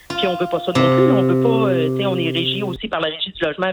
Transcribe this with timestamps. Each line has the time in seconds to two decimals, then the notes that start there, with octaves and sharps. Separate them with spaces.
0.10 F4
0.75 C3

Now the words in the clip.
Puis on veut pas ça non plus. On veut pas, euh, tu sais, on est régi aussi par la régie du logement